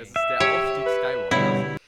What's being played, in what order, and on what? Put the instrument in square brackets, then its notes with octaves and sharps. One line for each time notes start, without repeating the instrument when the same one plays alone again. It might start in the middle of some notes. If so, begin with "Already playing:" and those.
[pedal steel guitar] E5
[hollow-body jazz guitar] G4 [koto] C#5
[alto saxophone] B4
[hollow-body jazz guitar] B2 D3 G3 [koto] E4 [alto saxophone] C#5